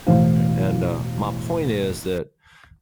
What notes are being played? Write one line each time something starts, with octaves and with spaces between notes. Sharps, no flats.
E1 A1 A3 C5 F5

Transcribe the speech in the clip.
Yeah. And uh, my point is that